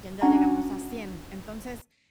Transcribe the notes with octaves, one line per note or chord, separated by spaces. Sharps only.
C#4 D4 F#4 F#5 G#5 A#5